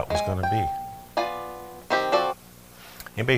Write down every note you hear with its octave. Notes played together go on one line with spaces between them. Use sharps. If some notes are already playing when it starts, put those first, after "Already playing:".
G#3 G#5
G5
B3 F4 D5 G#5
D#3 C4 G4
F3 C4 F#4 A4 D5